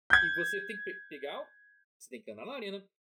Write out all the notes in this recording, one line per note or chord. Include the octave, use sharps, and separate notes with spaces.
G6 G#6